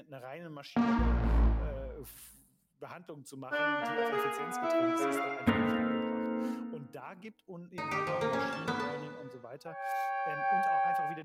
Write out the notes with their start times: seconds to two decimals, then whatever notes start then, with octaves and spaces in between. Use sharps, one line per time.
0.76 A#3
0.98 A#1
1.22 A1
3.51 D4
3.81 A#3
3.96 A#3
4.12 G#4
4.37 B3
4.62 E4
4.81 E4
4.99 C#3
5.16 F5
5.47 A#3 C4 D#4 A4 B4 F5
7.78 D#4
7.91 G4
8.07 F3
8.21 A#3
8.33 C#4
8.53 A5
8.68 B3
8.80 A5
9.66 C#5 G5